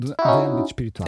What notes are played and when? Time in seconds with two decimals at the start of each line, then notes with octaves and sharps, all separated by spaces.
0.19 E4
0.22 F#4
0.25 D#4
0.28 C#4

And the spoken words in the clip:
de, âmbito espiritual.